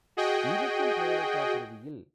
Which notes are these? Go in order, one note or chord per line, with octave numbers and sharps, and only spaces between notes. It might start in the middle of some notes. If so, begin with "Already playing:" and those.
F#4 G#4 D#5 G5